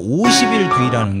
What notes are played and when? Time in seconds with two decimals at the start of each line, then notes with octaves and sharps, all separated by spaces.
0.24 F#3 C#4 F#4 C#6
0.71 D6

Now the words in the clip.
50일 뒤라는